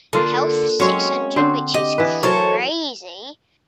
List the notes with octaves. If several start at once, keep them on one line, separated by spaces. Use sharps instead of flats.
D3 A#3 F4 A4
F#3 G#3 C4 C#4 C#5
D3 C4 C5
G4 D#5
E3 B3 B4
E3 F#3 A4 A#4 C5 C#5